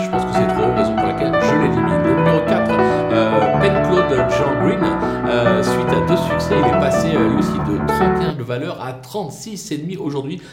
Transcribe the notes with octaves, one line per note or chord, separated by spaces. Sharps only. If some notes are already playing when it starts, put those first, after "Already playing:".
Already playing: F#3 E5
B1 F#5
F#3 E5
F#5
B1
F#5
A2 E5
A1 F#5
E3 E5
D5
A2 B4
A4
E2 F#4
E4
E2
D4
E3 E4
B4
E3 D5
A2 E5
D5
A1 B4
F#4
A1 D4
A2 E4
D3 A4
F#5
E5
D2
D5
D3 E5
D3 D5
B1 E5
D5
B1
D4
F#3 D4
B1 E4
B2 A4
B2
F#3 D5
B2 B4
E2 B4
E1 E5
E1 D5
D3 B4
F#5
F#3 E5
E5
A1 D5
A1 E4
F#3
D2
D2
A4
F#3 F#4